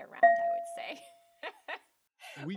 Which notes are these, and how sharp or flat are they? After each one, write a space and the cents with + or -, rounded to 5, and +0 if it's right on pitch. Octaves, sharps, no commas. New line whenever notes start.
F5 -40